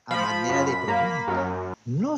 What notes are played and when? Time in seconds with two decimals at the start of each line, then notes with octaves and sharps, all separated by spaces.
0.11 F3 B5
0.49 F#2
0.88 A#3
1.28 F#2